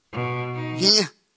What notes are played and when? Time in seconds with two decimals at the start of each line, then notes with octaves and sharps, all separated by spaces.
0.13 B2
0.55 D#4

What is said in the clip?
Det